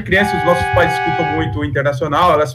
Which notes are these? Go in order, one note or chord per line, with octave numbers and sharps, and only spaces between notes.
G4 F#5 G#5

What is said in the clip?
criança, os nossos pais escutam muito o internacional, elas